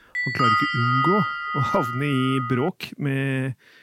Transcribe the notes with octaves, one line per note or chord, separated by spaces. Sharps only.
B6
D#6
F6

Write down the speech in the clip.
han klarer ikke unngå å havne i bråk med